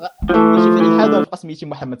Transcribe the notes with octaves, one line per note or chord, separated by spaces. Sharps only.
G#3
F3
E3 A3
F3
E3
D3